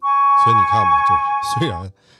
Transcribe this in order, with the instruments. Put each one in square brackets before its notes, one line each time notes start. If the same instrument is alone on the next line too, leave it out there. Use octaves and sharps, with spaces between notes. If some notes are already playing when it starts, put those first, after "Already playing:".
[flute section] G#5 C#6